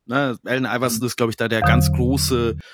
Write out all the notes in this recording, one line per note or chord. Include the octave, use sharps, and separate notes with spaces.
E2 D3 F#3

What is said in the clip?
Ne? Allen Iverson mhm. ist, glaube ich, da der ganz große